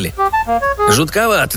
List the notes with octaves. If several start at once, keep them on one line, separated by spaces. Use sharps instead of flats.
G4
A5
A#3
C#5
G#4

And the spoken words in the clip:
ли? Жутковато